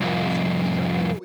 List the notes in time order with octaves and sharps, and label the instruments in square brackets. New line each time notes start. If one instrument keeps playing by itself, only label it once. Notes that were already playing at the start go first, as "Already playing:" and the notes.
[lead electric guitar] C2 F2